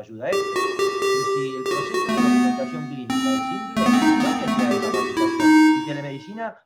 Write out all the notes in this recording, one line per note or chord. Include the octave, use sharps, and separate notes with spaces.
G4
F#4
G4
G4
G4
F#4
F#4
A3
B3
C4
A3
B3
C4
D#4
B3
C4
A3
B3
G4
G4
F#4
E4
D#4